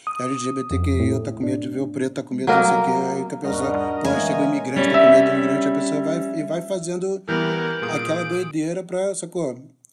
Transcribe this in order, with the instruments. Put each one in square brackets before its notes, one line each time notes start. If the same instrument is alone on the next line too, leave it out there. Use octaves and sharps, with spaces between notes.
[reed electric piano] D#6
F2
A2
D4
[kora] F#3 A#3 A#4 D#5
[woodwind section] E2 G#2 G3 [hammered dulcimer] D4 F#4 [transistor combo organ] A#4 D#5
[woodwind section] E3 G#3 A3 [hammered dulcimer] C#5 F5 [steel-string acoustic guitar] G#5
[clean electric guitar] G3 C#4
[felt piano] E5
[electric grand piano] E3 G3 B3 [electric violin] A#4 [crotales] G6 F#7
[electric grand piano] A#2 G#4 D#6 [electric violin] D7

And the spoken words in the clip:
LGBTQI, está com medo de ver o preto, está com medo de não sei o quê. Aí que a pessoa, pô, chegou imigrante, está com medo do imigrante, a pessoa vai e vai fazendo aquela doideira para, sacou?